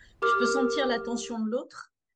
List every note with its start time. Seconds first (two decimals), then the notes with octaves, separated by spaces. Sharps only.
0.22 G4 A#4 D6 F6